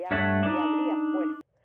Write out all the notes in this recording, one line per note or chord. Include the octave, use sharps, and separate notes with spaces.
G2 A3 C#5 E5 F#5 A5
D4 D#4